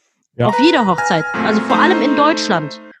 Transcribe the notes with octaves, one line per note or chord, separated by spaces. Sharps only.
B4 A#5
G#5 F6 A#6
F#2 A#2 A3 C4
A3 D#4 C5